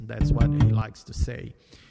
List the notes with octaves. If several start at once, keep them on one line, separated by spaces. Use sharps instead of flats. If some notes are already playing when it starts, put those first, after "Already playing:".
D3
D3
A2